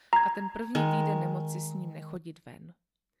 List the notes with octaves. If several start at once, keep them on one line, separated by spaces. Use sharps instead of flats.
A#5 G#6
D#3 G#3